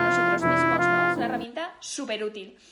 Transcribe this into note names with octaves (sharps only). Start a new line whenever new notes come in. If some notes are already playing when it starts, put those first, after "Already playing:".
Already playing: F2 C3 E3 B3 D4 F4
F2 C3 E3 B3 D4 E4
F4
E3 A3 C4 E4